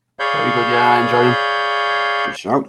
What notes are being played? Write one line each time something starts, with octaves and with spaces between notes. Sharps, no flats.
G#4 C#5 D5 F5 B5 G6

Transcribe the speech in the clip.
very good. Yeah, I enjoy them. Good shout.